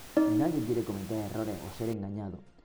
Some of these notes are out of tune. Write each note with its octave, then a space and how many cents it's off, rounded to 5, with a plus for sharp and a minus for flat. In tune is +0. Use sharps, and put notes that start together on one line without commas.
D#4 +20 D5 -20